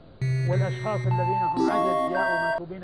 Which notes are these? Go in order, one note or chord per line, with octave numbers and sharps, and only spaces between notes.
C3
B2
A5
C4 E4 G4
D#5 F5 C#6
E5 A#5 G6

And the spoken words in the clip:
والأشخاص الذين هم عدد جاءوا منسوبين